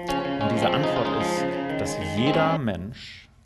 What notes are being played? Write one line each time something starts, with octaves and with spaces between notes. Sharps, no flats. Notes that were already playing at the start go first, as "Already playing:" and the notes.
Already playing: F3
C#3 C#4
C#3
G#3 C#4
F3
C4
C#3
D#4
C#3
F4
G#3 D#4
F3
C#3
C#3
D#3
G#3
D#3
G#3
C4
D#3 C#4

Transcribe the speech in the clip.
Und diese Antwort ist, dass jeder Mensch